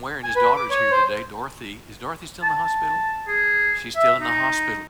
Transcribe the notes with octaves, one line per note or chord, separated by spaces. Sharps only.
G#5
B4
D6
C#5
C5
A5
G#4
E5
D#4